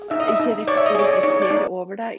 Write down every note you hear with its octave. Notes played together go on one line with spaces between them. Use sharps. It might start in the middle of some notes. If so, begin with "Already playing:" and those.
Already playing: G#4
D#4 E5
D#5
E5
D#4
C#5 D5
E5
D#5
G#4 C#5
D5
D#4 C#5
D5
D#4